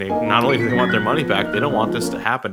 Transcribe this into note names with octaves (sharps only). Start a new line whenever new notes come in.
A#3 D#4 G#5
A#2 A#5
F3 A#3 C#4
C#7
B2 B6
F#3 C#4 A#6
G#6
A#2 F#6
F3 B3
F3
A#3 D#4
F6
A#2 F#6
G#3 B3 D#4
F3
A#3 C#4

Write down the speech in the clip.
They not only do they want their money back, they don't want this to happen